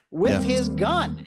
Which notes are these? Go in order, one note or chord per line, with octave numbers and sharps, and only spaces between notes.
D#2 G3 A#3 C4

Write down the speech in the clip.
with Yeah. his gun